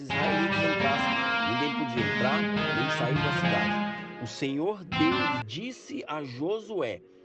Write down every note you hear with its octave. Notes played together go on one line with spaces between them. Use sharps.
G#3
G3
G3
A#3
C4
A#3
G#3
D#3
F3
G#3
C4
D4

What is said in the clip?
israelitas entrassem. Ninguém podia entrar nem sair da cidade. O Senhor Deus disse a Josué: